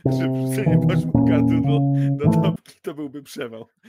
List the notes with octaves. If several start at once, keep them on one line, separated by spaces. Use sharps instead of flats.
C3
E1 B2 D#3 E3
E2 A#2 A#3 C#4
C#3
G#2 D#3 E3 A3